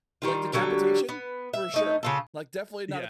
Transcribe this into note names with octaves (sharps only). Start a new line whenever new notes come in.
D#3 G3 F4
D3 F#3 G3 G4
B3
E5
A3 D#4
C#3 F4 A4